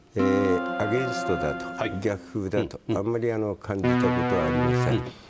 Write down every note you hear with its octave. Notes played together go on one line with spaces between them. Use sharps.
F3 F#3 C4 F4 F5
B2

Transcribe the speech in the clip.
えー、アゲンストだと、はい、逆風だと、うん、あんまりあの感じたことはありません、うん、